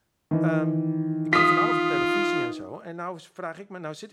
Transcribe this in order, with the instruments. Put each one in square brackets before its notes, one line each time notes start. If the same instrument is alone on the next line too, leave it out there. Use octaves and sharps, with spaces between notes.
[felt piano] D#3 E3
[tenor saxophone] F4 [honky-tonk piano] D#6 B6